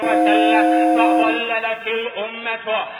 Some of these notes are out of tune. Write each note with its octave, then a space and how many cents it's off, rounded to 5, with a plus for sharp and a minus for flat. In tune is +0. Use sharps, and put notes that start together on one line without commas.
D#4 +30 C5 +0 F5 +35